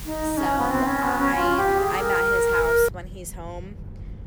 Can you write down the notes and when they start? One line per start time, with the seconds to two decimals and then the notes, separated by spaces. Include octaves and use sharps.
0.05 D#4
0.37 C#4
0.59 B3
0.70 C4
0.86 C#4
1.03 B3
1.19 C#4
1.35 F4
1.57 G4
1.79 G#4
1.96 A4
2.00 A#4
2.65 A#4